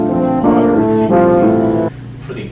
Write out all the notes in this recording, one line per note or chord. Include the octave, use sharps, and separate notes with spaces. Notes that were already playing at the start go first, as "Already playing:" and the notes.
Already playing: A3 D4 F4
F3 C4
A3 A#3 D4 F4
A2 A3
F3 G3 C4 F4
A2 E3